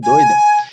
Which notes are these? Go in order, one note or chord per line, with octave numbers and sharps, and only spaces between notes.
G#5